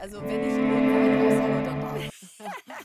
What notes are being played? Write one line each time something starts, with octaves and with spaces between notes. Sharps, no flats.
D3 A3 C4